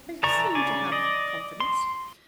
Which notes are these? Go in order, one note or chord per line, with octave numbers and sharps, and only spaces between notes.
E3 A4 D5 A#5 C#6
C#3 D5 G#5
D5 D#5
C6